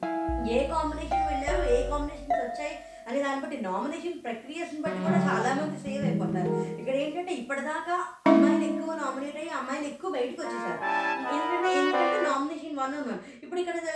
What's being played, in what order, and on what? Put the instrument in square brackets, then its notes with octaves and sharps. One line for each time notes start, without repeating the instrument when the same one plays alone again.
[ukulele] E4 F5 G#5
[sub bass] A#1
[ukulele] F5 G5
[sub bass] F#1 [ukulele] F#4 D5 F5
[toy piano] E5 F5
[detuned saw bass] F#3
[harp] D3 G3
[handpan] G#3
E3 G3 C#5
E3 F#4
D4 G#4 A#4
[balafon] G#3 C#4 D4 E4 D#5 E5
[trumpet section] A#3 F4
G3 C#4 E4 G#5 A5
D#4 E4 A#4 D#5 F#5 B5
F#4
C4 B4 D5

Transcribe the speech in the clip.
ఏ కాంబినేషన్ వెళ్ళారు ఏ కాంబినేషన్స్ వచ్చాయి అనే దాన్ని బట్టి నామినేషన్ ప్రక్రియస్ని బట్టి కూడా చాలా మంది సేవ్ అయిపోతారు. ఇక్కడ ఏంటంటే ఇప్పటిదాకా అమ్మాయిలు ఎక్కువ నామినేట్ అయ్యి అమ్మాయిలు ఎక్కువ బయటకు వచ్చేసారు. ఎందుకంటే ఎందుకంటే నామినేషన్ వన్ వన్ ఇప్పుడు ఇక్కడ